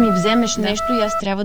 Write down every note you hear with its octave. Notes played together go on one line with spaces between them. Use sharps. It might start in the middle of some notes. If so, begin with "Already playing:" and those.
Already playing: E5
E5
E5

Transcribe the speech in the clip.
ми вземеш да. нещо и аз трябва